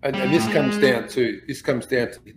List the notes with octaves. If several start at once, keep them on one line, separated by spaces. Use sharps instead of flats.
G3
G3
A2
G#3